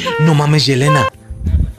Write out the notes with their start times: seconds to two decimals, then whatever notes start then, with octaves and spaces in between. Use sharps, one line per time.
0.05 C5
0.10 A#4
0.86 C5